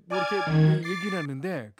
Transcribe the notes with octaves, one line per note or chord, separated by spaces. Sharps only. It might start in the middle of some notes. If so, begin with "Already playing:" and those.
D5 G#5 D6 F6 G#6
C#2 D#3 G#6
D6 A6 C7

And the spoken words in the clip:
뭐 이렇게 얘기를 하는데